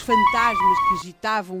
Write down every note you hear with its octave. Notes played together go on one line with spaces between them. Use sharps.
B5
C#6
D6
B5
C#6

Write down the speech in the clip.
fantasmas que agitavam